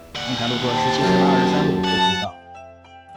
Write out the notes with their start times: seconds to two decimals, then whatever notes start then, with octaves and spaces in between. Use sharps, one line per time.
0.16 D#2 F#5
0.63 G4 C5 A5
1.02 F#2 C#4
1.84 F#5 A5